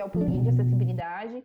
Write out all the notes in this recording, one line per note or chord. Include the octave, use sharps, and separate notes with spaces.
F3
D4
C3
B2